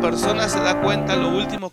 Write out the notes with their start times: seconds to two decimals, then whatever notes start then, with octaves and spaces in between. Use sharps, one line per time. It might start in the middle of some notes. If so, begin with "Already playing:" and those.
Already playing: A#1 A#2 G3 D4
0.23 A#1
0.53 D4
0.82 D2
1.12 C4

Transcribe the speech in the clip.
persona se da cuenta lo último